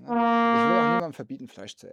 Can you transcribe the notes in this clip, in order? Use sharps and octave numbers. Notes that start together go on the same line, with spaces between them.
A#3